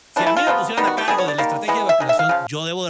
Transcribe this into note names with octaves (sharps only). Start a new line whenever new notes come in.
E3 A3 D4
E4
F4
C3 F3 G#3 B3
D#3 G3 B3
F#4
G4
D3 G3 B3 G#4
C#5
D5
D#3 G3 A#3
E3 G#3 B3
E5
D#3 G#3
E5
F5
C#3 F3